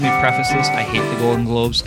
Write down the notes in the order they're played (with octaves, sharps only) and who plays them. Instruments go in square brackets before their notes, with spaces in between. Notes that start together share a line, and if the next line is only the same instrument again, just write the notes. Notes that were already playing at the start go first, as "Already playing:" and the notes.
[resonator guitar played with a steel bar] D3 G3 C4 [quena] F#5
[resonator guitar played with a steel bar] D3 G3 C4
[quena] F#4
[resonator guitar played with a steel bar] D3 G3 B3 E4 [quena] G4
[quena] G4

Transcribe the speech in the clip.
me preface this: I hate the Golden Globes.